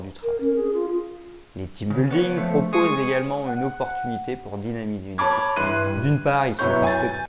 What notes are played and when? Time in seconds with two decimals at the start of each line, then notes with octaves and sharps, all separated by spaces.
0.23 A#4
0.40 C#4
0.56 G#4
0.73 F4
1.90 C#3
2.11 B3 C#5
2.36 F3 A3
2.73 G#3 G#5 C#6 D#6
3.44 F#5
5.18 C#5 A5 B5 D6 G#6
5.56 G2 E3 C6 F#6 D#7
5.86 G3
6.59 F#2 B2 E4 C#5 C#6 G6
6.84 G#5 A6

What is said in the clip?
du travail. Les team building proposent également une opportunité pour dynamiser une équipe. D'une part, ils sont parfaits pour